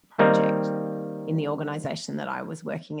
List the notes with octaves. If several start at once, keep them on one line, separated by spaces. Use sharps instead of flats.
D#3 G3 A#3 C4 D#4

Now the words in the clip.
project in the organization that I was working